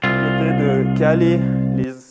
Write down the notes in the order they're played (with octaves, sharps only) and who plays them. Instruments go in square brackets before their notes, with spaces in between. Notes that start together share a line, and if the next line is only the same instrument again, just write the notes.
[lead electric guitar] C2 F4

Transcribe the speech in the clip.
qui était de caler les